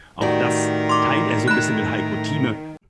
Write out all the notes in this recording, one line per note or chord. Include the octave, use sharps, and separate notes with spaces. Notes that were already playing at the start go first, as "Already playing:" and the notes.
A2 D#3 F#4 G4 D5 A#5
C6 D6
B5 F#6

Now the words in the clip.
Auch das teilt er so ein bisschen mit Heiko Thieme,